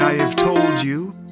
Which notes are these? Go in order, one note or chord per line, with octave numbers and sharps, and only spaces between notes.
D#4 F4
E4 F#4
F4 G4
D#4 F4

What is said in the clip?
I have told you?